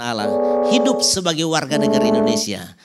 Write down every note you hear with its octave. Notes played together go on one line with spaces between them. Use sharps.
B3 G#4 A4 C#5 D5
G#3 A3 D4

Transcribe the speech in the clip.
Allah hidup sebagai warga negara Indonesia